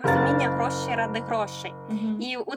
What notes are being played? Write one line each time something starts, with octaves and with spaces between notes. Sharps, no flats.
F#1 A#4 F5 A6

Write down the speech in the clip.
розуміння гроші ради грошей. Угу. І у